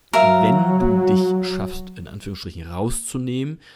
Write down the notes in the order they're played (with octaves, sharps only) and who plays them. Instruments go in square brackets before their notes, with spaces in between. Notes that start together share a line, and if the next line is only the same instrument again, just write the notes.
[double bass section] F#3 [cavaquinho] A#4 E5 F5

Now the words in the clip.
wenn du dich schaffst, in Anführungsstrichen rauszunehmen,